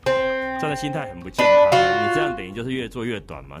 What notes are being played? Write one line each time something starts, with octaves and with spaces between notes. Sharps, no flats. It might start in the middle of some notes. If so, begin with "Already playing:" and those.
C4
D4 B4
F4 F#4